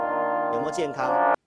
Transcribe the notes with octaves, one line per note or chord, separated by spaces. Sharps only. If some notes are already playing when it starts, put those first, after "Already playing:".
Already playing: D#3 A#3 D4 F4
F#2 F3 A#3 D4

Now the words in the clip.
有没有健康？